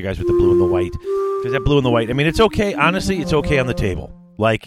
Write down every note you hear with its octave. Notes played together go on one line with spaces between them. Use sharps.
F4
G4
D4
D#4
D4
F3
G3
G3
G3
F3
F3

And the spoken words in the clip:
guys with the blue and the white because that blue and the white. I mean, it's okay. Honestly, it's okay on the table. Like